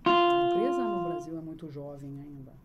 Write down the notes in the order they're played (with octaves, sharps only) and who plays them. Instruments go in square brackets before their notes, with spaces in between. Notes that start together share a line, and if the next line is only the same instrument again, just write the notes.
[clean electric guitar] F4